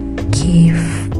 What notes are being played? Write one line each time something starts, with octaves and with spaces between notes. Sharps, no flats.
F#2
G#2
C#3
E3